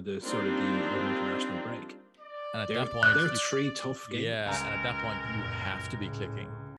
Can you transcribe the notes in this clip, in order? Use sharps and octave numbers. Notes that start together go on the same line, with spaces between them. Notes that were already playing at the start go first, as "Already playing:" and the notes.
G3 A#3 C4 D4 D#4 F4
D5
F#6
C#2 A#4 G#5 A#5
F#2 A#2
A2 C#3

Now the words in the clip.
the sort of the autumn international break. and at They're, that point, they're you- three tough games. Yeah, and at that point, you have to be clicking.